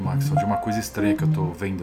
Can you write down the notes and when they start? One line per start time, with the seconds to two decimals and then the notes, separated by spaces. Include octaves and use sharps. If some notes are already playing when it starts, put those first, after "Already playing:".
0.05 C#3
0.25 D3
0.37 F5
0.99 D#4
1.19 D#3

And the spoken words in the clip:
Max, de uma coisa estranha que eu tô vendo